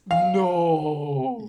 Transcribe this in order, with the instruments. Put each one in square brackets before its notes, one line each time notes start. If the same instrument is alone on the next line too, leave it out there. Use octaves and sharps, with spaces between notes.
[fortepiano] F5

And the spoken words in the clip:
No.